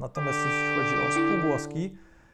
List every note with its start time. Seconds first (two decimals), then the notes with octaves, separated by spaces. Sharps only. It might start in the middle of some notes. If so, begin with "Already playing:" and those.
0.17 D3 G4 D6
1.16 E4